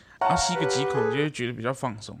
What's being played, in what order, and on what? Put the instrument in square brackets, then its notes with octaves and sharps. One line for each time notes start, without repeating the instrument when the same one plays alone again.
[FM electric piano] C#5 A#5 F6 [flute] F5 [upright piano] F#5 A5
[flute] G4 [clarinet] B4
[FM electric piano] G#4 A4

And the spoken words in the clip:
啊，吸个几口，你就会觉得比较放松。